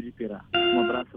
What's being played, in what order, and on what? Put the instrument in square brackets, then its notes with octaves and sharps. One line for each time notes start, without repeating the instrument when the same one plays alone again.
[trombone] F4 [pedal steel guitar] F5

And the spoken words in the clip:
de Pirá. Um abraço